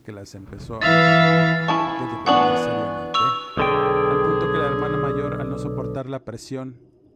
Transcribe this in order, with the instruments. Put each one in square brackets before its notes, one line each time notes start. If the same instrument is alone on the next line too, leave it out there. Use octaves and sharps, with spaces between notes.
[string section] E3 [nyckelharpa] E5 F5 [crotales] A6
[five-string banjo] E4 G#5 A5 [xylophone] C#6
[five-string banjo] E3 B3 D4 [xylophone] F#5 C#6 F#7
[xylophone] C#6 E6 F7
[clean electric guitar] B1 D3 G5 [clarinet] G#4